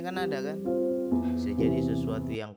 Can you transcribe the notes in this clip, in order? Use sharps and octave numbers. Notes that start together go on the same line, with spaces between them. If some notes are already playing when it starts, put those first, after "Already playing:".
Already playing: C4 F4 C5
G3
C4 F4 C5
E2
C3 E3